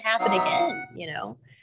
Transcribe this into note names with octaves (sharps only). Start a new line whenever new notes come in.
F#3 B3 D#4 F5
E5
F5
F#5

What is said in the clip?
happen again you know